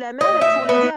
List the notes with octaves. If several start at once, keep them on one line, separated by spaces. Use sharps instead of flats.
D#5
E5
B3